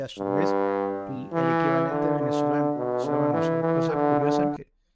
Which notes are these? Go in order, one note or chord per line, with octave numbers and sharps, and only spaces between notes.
G2
E3
D3
D3
B2
D3
E3
E3
D3
D3